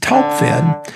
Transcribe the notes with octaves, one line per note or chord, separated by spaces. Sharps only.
D3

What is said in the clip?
taub werden?